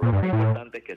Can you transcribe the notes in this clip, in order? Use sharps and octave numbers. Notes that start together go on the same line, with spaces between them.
A#2
G2
F#3
A2